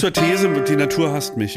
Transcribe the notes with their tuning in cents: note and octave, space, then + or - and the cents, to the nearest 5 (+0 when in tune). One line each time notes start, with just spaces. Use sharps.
G3 +0 F4 -30 D#5 -40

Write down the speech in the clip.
zur These, die Natur hasst mich.